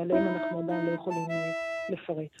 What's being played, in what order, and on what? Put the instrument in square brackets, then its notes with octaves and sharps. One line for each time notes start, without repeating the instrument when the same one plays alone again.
[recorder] D#4 [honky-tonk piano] E4
[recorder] D#4
A5
E5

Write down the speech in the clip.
עליהם אנחנו עדיין לא יכולים אה, לפרט.